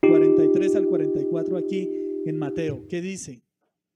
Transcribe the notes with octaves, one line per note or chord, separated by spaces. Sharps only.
D#4 F4 G4